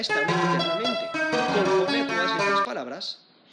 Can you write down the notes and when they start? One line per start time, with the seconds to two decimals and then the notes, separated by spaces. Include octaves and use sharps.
0.09 G#4
0.28 E3
0.59 E5
0.84 E5
1.14 D#4
1.32 A3
1.48 F2
1.65 F#3
1.88 C#4
2.09 A3
2.39 G3